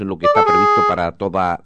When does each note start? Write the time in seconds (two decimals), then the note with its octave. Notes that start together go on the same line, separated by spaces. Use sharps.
0.24 D5
0.35 A4
0.46 G#4